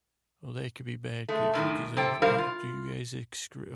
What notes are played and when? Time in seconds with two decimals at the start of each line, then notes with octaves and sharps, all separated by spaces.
1.28 G#3 A3
1.53 F#2 A2 D#3
1.97 C3 A4 C5 G5
2.22 G3 A#4 C5 F5
2.38 F4